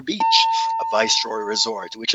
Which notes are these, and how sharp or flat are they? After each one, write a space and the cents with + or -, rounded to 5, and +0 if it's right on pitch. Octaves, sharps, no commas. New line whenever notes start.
A5 +45